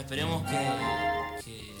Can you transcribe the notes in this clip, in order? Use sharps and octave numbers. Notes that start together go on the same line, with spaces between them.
G2 B2
C#3 C#4 E5 G5 F6
D#2 G#4 F5 A#5 C6 A6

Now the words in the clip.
esperemos que, que